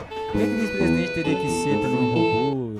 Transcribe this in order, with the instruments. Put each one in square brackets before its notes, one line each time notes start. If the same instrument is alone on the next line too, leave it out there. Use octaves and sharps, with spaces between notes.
[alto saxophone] A4
[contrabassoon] G#2 [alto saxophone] B4
[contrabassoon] E2
[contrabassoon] F#2 [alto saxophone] A4
[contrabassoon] E2
G#2
B2
[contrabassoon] E3 [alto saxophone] A4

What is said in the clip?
Por que, que o vice-presidente teria que ser também um robô?